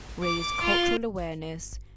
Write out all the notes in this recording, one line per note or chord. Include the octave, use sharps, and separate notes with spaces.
D6
F4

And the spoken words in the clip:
raise cultural awareness,